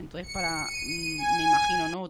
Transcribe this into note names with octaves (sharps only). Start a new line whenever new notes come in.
C#7
D#7
G#5